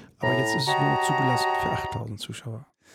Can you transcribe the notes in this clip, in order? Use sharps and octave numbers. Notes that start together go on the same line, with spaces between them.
A2 A#5
F#4 G4 C#5 D#5 A5 A#5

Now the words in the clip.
aber jetzt ist es nur noch zugelassen für 8000 Zuschauer.